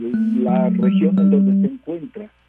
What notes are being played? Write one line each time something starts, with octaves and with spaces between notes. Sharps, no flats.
A3
F#3
G3
G3